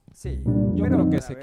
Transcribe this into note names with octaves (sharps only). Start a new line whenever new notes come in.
C2
A#2 G3 D4
F2
D3 F3 C4 D#4